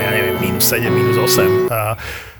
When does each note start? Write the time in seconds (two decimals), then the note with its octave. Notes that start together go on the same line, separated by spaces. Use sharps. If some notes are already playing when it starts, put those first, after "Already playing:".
Already playing: C2 B2 A3 E4 A4
0.35 E2 B2 A3
0.85 C3 F#3 B3 F#4
1.35 E2 D3 F#3 B3 E4